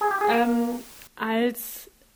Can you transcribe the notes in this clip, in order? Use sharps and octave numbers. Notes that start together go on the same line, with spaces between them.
G#4
G4
G#4
A#3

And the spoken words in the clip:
ähm, als